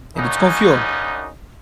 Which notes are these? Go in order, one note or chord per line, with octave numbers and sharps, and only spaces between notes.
F#2 C#3 D4 D#4